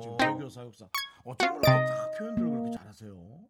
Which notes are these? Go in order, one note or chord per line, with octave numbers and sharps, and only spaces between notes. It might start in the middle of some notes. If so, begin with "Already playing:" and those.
C4 D#4
C#6 G#6
F4 F#4
C3 D#5 A6 D7
A#3